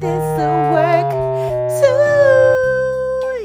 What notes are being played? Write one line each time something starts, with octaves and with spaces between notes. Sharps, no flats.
D#3
D3
C#3
C3
B2
A#2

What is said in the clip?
this to work too.